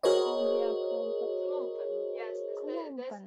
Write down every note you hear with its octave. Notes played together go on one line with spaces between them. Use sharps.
F#4 G#4 A#4 C5 C#5 D#5